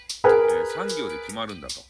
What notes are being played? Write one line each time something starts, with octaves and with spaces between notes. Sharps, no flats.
G#4 A#4 B4 G#5